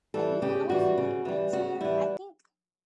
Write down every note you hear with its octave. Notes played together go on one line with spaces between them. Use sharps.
E3 G3 A4
C#3 G4
E3 G3 F#4
C#3
E3 G3
C#3 F#4
E3 G3 E4